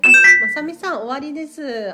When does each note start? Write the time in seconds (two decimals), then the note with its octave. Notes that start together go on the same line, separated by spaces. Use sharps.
0.04 E7
0.14 G6
0.24 B6